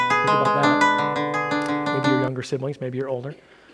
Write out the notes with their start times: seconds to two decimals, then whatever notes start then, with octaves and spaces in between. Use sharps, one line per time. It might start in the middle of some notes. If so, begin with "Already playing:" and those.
Already playing: B2 B4
0.10 G#4
0.27 G#3
0.45 G#3
0.63 D4
0.81 B4
0.98 D3
1.16 D3
1.34 G#4
1.51 D4
1.68 D3
1.86 D4
2.04 D4